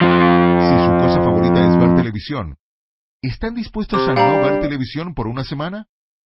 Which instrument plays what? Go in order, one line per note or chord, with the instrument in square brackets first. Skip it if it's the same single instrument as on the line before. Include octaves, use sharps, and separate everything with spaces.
[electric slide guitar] F2 F3
[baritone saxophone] C3 [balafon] D6
[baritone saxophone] G3 [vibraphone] D4 C5 D5 [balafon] F5 A#5